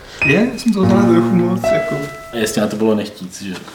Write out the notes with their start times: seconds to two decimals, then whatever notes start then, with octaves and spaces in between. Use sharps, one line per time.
0.22 D#7
0.83 A#2
1.64 E5